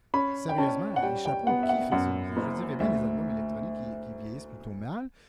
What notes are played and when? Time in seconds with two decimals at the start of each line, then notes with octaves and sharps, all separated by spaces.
0.14 C#4 B5
0.49 G5
0.58 C#4 A5
0.96 F#5
1.03 G3 G5
1.25 G5
1.47 B3 F#5
1.63 E5
1.69 F#5
1.92 F#2 F#5
2.37 F#1
2.80 D2 E5